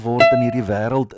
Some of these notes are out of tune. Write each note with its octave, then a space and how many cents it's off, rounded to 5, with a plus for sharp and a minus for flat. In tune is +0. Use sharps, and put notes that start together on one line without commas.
E5 +25